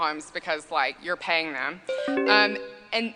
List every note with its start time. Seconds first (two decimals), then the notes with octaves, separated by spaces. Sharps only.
1.89 C5
1.98 D5
2.08 C#4
2.17 G4
2.26 B4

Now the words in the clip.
homes because, like, you're paying them. Um, and